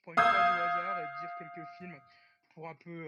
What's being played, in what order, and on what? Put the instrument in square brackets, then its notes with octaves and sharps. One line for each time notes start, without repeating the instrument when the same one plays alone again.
[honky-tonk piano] F5 D#6 E6 G6 G#6